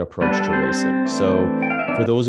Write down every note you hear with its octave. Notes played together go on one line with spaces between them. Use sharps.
G3 B3 D4 B4
A4
A4
C4 C5
C4 C5
E3 A3 D4
G5
F5
E5
E3 B3 D4 D5